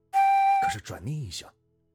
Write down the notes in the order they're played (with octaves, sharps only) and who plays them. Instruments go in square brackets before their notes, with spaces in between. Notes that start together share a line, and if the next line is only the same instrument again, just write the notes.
[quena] G5